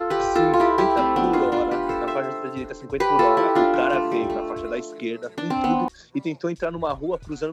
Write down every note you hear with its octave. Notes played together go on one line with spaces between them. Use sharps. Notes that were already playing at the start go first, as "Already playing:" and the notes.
Already playing: F4 A4
G4 B4
F4 A4
F4
E4 G4
E4 G4
A3 C4
B3 D4
D4 F4
D4 F4
G4 B4
A4 C5
C5 E5
G4 B4
F4 A4
E4 G4
D4 F4
G3
A3
G3
A3
D4
C4
B3